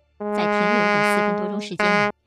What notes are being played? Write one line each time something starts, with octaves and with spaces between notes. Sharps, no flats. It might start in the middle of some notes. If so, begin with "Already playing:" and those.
G#3
G#3